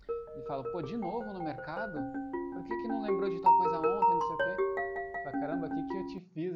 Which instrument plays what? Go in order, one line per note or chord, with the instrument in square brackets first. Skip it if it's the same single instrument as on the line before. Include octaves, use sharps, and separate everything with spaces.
[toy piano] A#4
D#5
A#4
A#4
G#4
G5
C5
G5
C5
C5
C#4
C#4
F4
C#4
F4
C#4
G4
G4
A#5
A#4
A#4
A#5
C6
C#5
G4
F5
F5
F5
C#4
C#4
C#4
F4